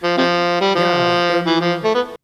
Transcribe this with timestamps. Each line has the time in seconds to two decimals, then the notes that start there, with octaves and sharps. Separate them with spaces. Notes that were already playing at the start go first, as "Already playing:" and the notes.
0.03 F3
0.17 C3 F3
0.61 G3
0.75 F3
1.46 E3
1.61 F3
1.84 A3
1.94 B3